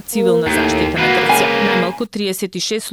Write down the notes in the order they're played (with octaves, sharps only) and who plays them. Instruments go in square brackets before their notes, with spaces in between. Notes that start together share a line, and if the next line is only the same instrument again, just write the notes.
[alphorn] A#3
[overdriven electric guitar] D#2 [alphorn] A2
[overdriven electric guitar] A#3 B4 [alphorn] F#4
[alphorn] C#3 [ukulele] G#5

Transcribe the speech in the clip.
цивилна заштита на Грција. Најмалку 36